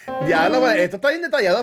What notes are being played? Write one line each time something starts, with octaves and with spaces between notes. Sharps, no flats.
C4
C#4
F#3 D#4